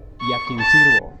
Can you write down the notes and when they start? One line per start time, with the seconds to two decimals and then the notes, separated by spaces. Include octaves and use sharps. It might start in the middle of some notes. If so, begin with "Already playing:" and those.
0.20 C#6
0.58 A5